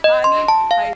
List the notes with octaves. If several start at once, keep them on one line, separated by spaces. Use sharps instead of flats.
D#5
C6
A5
F5